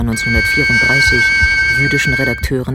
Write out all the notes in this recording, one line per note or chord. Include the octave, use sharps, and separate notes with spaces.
G6 C#7